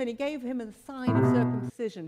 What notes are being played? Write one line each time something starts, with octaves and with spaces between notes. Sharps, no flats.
A2
C3
B2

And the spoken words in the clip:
and he gave him a sign of circumcision.